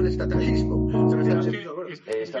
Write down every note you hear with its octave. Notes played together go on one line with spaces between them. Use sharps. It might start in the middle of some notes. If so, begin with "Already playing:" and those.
Already playing: C2 B2 A3 D#4 F#4
C2 B2 A3 D#4 F#4
B2 A3 D#4 F#4